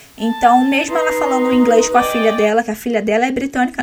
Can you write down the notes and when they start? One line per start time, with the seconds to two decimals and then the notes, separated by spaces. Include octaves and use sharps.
0.20 A5
0.89 D#4 B4 C6
1.94 D5 D#5 G5 G#5 D6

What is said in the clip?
Então, mesmo ela falando inglês com a filha dela, que a filha dela é britânica,